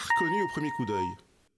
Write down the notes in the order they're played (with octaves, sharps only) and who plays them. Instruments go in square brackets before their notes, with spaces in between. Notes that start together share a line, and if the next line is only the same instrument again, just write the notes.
[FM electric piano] A#5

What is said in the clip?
reconnu au premier coup d'œil.